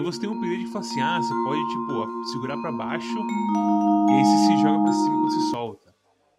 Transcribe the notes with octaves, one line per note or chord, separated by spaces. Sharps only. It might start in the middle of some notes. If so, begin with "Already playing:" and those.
Already playing: F4
A#3
A#3
A#3
A#3
A#3 A#5
F4
F4 C6
F4
A#3
F4
A#3
F4
A#3
A#3
F4
A#3
G#3 A#5
D#4
F5
D#4
F5
D#4
G#3 G#5
D#4
D#4
D#4
F4 A#5
A#3
F4